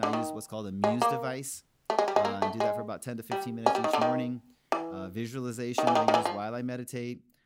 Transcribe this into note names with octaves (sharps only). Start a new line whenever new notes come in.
D3
D#3
G#3
A#3
A3
G#3
G3
G#3
A#3
A3
G#3
G3
C#4
G3
D#3
D3
D#3
E3
D#3
E3
D#3
D#3
E3
F3